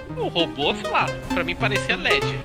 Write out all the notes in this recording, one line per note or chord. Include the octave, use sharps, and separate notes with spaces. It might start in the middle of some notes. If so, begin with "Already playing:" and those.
Already playing: C5
D#3
D#4 G#5
F#5
G#3
D#5
C3
C5
C4 A5
C3
C5
F#3
G#4
C3 A4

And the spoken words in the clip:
O robô, sei lá, pra mim parecia LED.